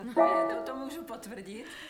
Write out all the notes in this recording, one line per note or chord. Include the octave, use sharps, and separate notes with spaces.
E4 C#5 E5 F5 G#5 D6